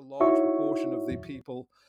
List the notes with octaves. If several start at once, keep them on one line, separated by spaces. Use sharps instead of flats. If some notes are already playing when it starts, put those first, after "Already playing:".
D#4 E4 F#4 C#5 E5 C#6